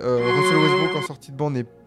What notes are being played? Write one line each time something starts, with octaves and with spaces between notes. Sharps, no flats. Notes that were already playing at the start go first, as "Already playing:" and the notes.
F#3 C6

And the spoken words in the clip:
Euh, Russell Westbrook en sortie de banc n'est